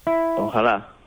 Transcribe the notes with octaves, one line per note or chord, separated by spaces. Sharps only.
E4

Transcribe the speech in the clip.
Ojalá.